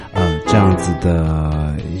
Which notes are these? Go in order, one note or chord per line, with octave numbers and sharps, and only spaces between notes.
A4
F2 C3 E3 G#4
G4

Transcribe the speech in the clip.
呃，这样子的